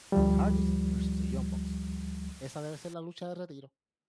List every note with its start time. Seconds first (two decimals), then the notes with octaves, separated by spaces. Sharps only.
0.12 D2 F3 G3